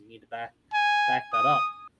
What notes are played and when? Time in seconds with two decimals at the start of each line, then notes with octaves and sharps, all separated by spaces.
0.73 G#5
1.33 D#6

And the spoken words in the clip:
You need to back back that up.